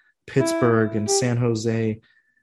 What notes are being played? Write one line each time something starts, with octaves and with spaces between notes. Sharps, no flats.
E4
G4